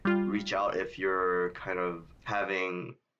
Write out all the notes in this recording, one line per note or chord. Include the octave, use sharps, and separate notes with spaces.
G3 F4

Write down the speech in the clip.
reach out if you're kind of having